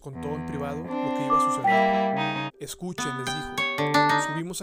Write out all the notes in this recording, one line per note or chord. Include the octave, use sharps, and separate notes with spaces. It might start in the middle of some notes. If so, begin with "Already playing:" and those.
E2
C4 D4
D6
G3 A#3 E4 G5 B6
C#3 D#4
B3
G5
C#5
D3
D4
D#4